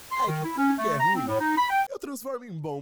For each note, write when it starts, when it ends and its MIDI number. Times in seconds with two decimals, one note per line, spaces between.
0.12 0.24 84
0.27 0.43 51
0.44 0.57 64
0.57 0.73 61
0.78 0.97 57
1.00 1.10 82
1.14 1.23 60
1.27 1.38 45
1.40 1.57 63
1.58 1.67 83
1.70 1.82 79